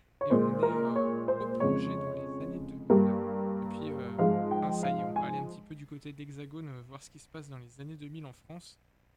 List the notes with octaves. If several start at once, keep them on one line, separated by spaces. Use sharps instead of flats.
C#5
A#2 G#3 C5
A#4
C#5
C5
F2 C#3 G#3 C#5
G2 G3 A#3
G#2 F3 G#3 F5
G5
F5
G#5